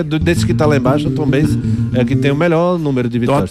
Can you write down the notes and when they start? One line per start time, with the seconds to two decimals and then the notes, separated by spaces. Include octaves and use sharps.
0.21 F2
0.36 A2
0.50 A#2
0.65 A#2
0.86 D3
1.07 C3
1.28 D3
1.43 A2
1.50 A#2
1.64 A2
1.78 A#2
1.92 A#2
2.13 C3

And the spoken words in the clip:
é do, desses que tá lá embaixo, a Tombense é a que tem o melhor número de Então, vitórias.